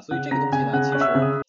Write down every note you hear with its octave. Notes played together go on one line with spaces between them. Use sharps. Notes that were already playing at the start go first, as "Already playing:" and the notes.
C#3 F#5 F#6
C#3 A#5 A#6
C#3 G#5 G#6
C#3 F#5 F#6
C#4 F#6
E5 E6
C#3
D#6